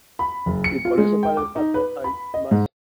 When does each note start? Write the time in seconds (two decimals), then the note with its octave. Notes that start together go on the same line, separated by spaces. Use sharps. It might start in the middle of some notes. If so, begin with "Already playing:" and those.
0.19 B5
0.46 F#1
0.64 C#7
0.85 F4
0.98 G#3
1.23 G5
1.37 D6
1.56 D#4
1.74 B4
2.04 B5
2.34 D#5
2.51 G#2